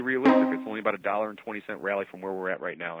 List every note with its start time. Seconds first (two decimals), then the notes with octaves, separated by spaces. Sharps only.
0.25 C4 D#4